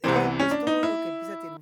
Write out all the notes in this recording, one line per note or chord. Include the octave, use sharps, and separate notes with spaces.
C2 C3 E3 C4
B3
C#4
D4
D#4
E4